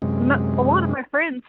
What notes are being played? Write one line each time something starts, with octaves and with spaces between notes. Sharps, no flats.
F#2 C3 G#3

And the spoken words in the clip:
my, a lot of my friends